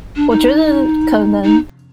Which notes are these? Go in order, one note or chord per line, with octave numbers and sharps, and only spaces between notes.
D4
D#4
D#4